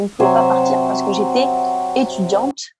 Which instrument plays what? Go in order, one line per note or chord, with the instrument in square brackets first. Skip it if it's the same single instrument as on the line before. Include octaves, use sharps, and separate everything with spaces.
[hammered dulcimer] C3 F#3 C5 G#5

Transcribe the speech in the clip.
ne pouvais pas partir parce que j'étais étudiante,